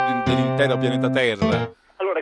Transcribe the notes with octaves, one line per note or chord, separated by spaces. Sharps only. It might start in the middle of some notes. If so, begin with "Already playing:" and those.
Already playing: G4 C5
C3 C4
A3
A#2 A#3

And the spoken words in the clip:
di, dell'intero pianeta Terra?